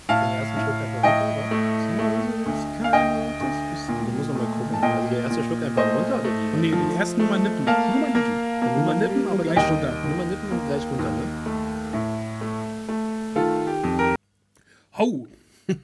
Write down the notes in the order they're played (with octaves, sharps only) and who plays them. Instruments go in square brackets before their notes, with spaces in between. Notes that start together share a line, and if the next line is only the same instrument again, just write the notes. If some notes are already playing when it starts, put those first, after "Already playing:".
[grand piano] A2 F5 A5
A2
A2 D#5 G5
A3
A3
D2
F5
D2 D#5 G5
D2
A#2
A3
A5
A#2 D#5 G5
A#2
A3 C5 D#5
A3
F3
A3
A#3 F5 A5
A#3
A#3
G3
D#2 D#5 G5
D#2
A#3
D#2
A3
A2
A3
A3
D#3 F4 A4
G4
F2
G4 A#4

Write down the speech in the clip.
den ersten Schluck einfach runter, wa? Zu Hause ist kein Ort, das bist du. Ich muss noch mal gucken. Also der erste Schluck einfach runter oder wie war nee, das den jetzt? ersten nur mal nippen. Nur mal nippen. Ja, nur mal nippen, aber und gleich dann- runter. Nur mal nippen und gleich runter, ne? Hau!